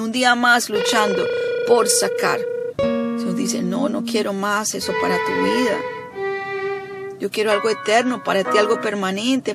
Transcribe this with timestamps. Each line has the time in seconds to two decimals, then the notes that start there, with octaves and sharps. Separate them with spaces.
0.75 A#4 B4
2.79 A#3 C#5
4.82 A4 B4
6.14 G4
7.51 C#5 F#5 B5 D6
8.45 B3 D#4 E4 D#5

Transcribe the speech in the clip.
un día más luchando por sacar. Dios dice, no, no quiero más eso para tu vida. Yo quiero algo eterno, para ti algo permanente,